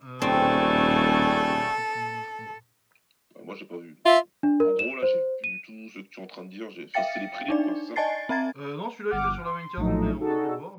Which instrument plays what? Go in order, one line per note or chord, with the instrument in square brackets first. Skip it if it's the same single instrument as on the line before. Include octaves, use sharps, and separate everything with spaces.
[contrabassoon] D#1 [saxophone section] C#3 G3 A3 [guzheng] C4 [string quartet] A4
[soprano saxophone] F4 [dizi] E5
[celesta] D4
A#4
E7
C5
D#7
[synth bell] E5 F5 G5 A6 C#7
D4 D#4 D5
D5 D#5 G#5 A5 A6 C7
C4 E5 A#5 G#6 A6
[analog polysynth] G1 F#5 D6 F6
C6
A#1 A2 F3 F#3 A3 D#4
D4 D#4 F#4 G#4 A4